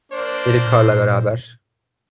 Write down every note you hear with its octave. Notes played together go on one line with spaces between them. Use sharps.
A#3 D4 C5
A#2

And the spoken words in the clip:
Derek Carr'la beraber.